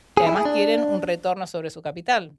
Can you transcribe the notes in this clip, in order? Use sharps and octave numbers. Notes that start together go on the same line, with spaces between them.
G#4
E4
G#4
D4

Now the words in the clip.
y además quieren un retorno sobre su capital.